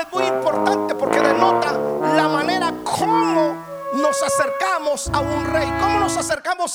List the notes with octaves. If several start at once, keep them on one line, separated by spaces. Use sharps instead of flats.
C3
G#2
A1
A#2
D2
D#3
B1
E3
C#5
D2 G#2 C3 C#4 E4